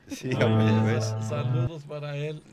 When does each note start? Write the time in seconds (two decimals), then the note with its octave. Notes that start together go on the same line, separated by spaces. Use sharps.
0.33 A2
1.27 B2